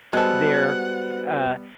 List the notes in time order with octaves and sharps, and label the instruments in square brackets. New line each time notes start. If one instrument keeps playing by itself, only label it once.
[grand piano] G3 B3 [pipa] G#3 A4 [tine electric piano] F#4 B4 C5 [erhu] F#5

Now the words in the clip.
there uh,